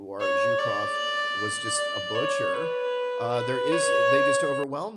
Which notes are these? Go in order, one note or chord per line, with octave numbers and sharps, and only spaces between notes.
C#5
D5
D5
C#5
B4
B4
C#5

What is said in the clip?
War. Zhukov was just a butcher. Uh, there is they just overwhelm